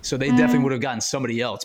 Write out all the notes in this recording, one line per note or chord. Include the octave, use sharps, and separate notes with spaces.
B3